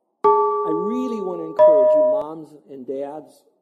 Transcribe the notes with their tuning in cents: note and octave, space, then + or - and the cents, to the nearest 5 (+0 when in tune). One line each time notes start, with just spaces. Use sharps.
G#4 +0 A5 +0 D6 -25
D#5 -15 B5 -20